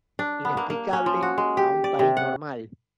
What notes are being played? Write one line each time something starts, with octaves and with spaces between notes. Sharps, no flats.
D4
B3
A#3
A#3
C#4
F3
F#4
G#3
G4
D5
C3
F#5